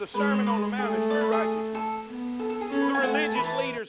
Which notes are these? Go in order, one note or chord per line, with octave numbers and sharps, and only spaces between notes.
G#3 B4
C#5
B4
A3 G#4
D5
B4
G#4
A4
B3
A4
A4
G#4
C#4 A4
B4
G#5
A3 F#5
G#5
A5
E3 B5
A5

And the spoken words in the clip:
the Sermon on the Mount is true righteousness. The religious leaders